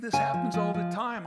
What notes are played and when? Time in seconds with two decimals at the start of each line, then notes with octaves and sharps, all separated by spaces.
0.13 C#3 G#5
0.34 F3
0.54 F3
0.74 F3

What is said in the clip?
This happens all the time.